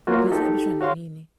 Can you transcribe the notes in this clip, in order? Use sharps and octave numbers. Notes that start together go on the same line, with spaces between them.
F#3 A#3 F4 F#4
D#4 G4 A4
F#4 C#5 F5 C6